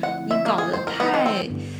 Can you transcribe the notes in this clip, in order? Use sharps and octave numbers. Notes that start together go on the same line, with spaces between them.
F#5
E5
A#3
G#4
C5
A#4
B3
D#3
C4